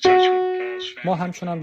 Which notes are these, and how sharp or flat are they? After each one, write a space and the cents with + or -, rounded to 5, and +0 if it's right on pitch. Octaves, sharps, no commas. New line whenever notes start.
F#4 -10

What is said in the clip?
ما همچنان